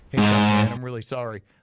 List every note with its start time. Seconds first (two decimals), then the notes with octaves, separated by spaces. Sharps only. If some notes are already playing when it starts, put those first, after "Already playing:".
0.18 G#2